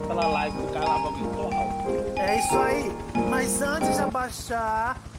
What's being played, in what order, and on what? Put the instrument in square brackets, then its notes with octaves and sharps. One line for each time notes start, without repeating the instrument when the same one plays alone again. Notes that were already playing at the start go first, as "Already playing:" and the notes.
Already playing: [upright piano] G2 D#3 A#3 D#4 A#4
[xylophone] G#5
[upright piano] C3 D#3 G3
[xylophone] G#5
A#5
[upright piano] G2 D#3 A#3 F4 A#4
[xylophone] G5
[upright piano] G#3 C4 F4 G#4 C5
[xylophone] G#5
G5
G#5
[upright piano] D#3 A#3 F4 G#4 D5 [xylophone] A#5
[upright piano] G2 F3 A#3 [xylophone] G#5
[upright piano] G2 D3 G#3 C4 D#4 [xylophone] G5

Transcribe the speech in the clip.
pela live do Carnaval Virtual. É isso aí. Mas antes de abaixar,